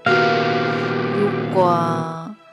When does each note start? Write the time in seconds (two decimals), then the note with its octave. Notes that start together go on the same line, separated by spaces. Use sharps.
0.06 A#2 D#3 B3 F#4 G4 A#4 F5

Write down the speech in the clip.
如果